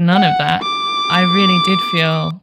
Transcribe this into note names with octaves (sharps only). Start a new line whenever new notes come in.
F#5
D6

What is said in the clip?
none of that, I really did feel